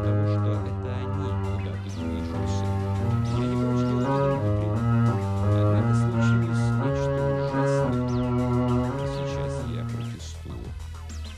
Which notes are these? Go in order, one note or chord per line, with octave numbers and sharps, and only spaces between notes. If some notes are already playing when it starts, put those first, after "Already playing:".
Already playing: G#2
G2
E2
G2
A#2
B2
C#3
G#2
A#2
G2
G#2
A#2
A#2
A#2
C#3
C#3
B2
C#3
A#2